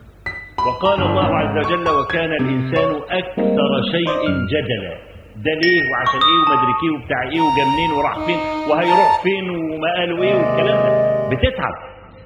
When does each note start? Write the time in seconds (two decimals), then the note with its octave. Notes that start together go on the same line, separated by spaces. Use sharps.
0.26 B6
0.58 B5
0.85 A#5
0.98 G1
1.21 A1
1.39 G#2
1.64 C#6
1.86 C#6
2.10 G#6
2.39 C3
2.76 C#5
3.37 G3 G#3 A#3 C4 D#4
4.06 D#4 C5 D5 D#5
4.26 F#2 F6
5.63 A#6
6.07 C#6
6.21 D#6
6.47 A5
7.36 A#5
8.16 D#4
8.83 A5 A#5
10.18 D#2 C3 G#3 D5 D#5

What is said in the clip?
وقال الله عز وجل وكان الإنسان أكثر شيء جدلا. ده ليه؟ وعشان إيه؟ ومدري إيه وبتاع إيه؟ وجا منين وراح فين؟ وهيروح فين؟ وما قالوا إيه؟ والكلام ده. بتتعب.